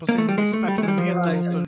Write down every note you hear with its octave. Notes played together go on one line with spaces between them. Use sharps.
A#3
A3
G3
G#3
A3
G3
A3
G#3
G3
F3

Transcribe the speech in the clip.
på sin expertmyndighet Ja, och exakt. låter